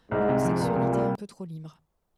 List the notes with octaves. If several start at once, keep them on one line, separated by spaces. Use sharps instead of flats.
C2 G#2
C3
F3
C#2 A#2
C3
G3